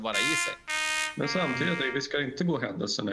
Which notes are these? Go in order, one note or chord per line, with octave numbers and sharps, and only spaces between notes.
F4
D#4
A#3